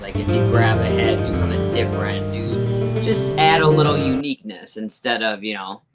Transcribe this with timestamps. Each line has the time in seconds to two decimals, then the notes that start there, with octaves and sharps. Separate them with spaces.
0.15 G2 A3
0.27 G2 F3
0.34 A2 G3
0.48 G2
0.53 A2 F3
0.74 F2 D#3
0.89 G3
1.03 G2 F3
1.18 D#3
1.28 G2
1.33 F2 D3
1.43 A3
1.53 G3
1.62 G2
1.72 F3
1.93 D#3
2.46 C3
2.52 A#2 G3
2.66 G3
2.81 A3
2.96 A3
3.11 C3 G3
3.31 D3
3.41 G3
3.50 D#3
3.64 D#3
3.70 D3 F3
3.84 G2 D#3
4.00 D3